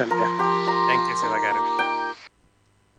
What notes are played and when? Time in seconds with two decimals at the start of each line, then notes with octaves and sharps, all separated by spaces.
0.11 F3 A#4
0.39 F3 G4
0.67 F4 A#5
0.94 F4
1.22 D#4
1.51 A#3
1.79 D#4 G5